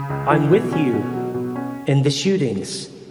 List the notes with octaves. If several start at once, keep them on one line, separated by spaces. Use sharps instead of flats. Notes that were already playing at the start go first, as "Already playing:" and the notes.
Already playing: C#3
C#2
E3
B2
C#4
B2
F#3
B2
C#4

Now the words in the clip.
I'm with you in the shootings.